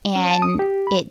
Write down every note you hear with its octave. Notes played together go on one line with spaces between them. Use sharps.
C#4
A5
D#6
G4
B5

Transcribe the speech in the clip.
and it